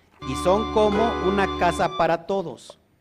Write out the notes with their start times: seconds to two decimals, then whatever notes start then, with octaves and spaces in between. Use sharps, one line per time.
0.22 D2 F#4 C6 D6
0.92 G#4 B4